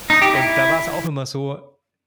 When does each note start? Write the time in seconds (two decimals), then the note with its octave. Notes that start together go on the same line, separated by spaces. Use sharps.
0.10 D#4
0.22 G4
0.33 E4